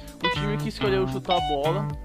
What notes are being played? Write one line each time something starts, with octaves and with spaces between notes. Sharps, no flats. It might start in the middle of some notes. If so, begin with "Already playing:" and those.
B4
D3
C3
F#5
D3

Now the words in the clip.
O time que escolheu chutar a bola